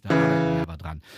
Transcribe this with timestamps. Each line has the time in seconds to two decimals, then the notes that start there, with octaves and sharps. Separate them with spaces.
0.10 C#3 E3